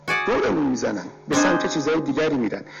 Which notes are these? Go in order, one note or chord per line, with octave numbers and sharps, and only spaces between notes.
F#4 G#4 D5 F#5
C4 D4 D#4 G#4 C5